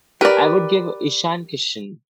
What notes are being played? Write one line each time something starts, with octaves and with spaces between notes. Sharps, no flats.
G4 A#4 B4 D5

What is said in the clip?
I would give Ishan Kishan